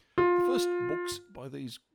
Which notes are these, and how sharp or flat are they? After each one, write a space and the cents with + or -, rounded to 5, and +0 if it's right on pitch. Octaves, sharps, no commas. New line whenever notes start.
F4 +15